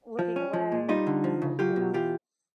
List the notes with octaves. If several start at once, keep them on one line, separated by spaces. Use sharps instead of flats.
F3
C#4
F3
A#2
G3 D#4 F4
D3
F3
C#3
F#3 F4 G4
B2
E3 F4 G4